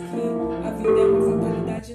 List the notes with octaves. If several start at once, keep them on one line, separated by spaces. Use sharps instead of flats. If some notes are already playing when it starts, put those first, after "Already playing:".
Already playing: F3
A#3 E4
F3
A3 D4
A4
A2 G4
E3 A#3
F3
C4